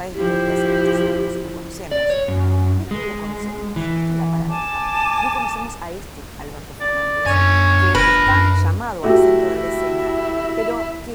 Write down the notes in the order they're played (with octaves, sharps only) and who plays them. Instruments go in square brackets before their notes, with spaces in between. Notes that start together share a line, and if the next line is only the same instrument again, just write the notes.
[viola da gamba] F3 E4 [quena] G4
[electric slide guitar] D5
C#5
F#2
G#3
E3
[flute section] G#5 A5 D6
[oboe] D5
[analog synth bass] F#2 [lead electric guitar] D4 G#5 [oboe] C#5
[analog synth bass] F1 [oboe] A#4 [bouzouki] B4
[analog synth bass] F#2
[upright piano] A3 F#4 G4 [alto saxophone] E4